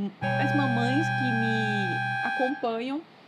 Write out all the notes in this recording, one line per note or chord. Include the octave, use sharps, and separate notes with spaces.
B2 G3 C#5 G5 G#5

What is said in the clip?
as mamães que me acompanham,